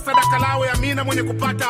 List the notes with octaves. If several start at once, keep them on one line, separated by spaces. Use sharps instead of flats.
B5